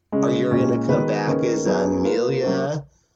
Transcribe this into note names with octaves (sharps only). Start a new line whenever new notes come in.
C#3 G#3 C#4
A#2 G#3 C#4
D#3 G#3 B3 F#4 B4
D#3 A#3 C#4 G#4 B4
F#3 B3 D#4 G#4 B4
A#3 F4 B4
F#3 A#3 C#4 F#4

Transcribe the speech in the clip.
or you're going to come back as Amelia.